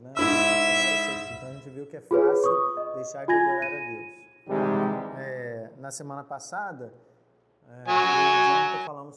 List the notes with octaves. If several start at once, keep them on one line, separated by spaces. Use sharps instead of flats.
G#2 E4 E5 E6
F4 G#4 B4 C#5
C#6 D#6
D#5
F4 G#5 G#6 A#6
D#7
G#2 C3 D#3 E3 G3 G#3
F#3 G#5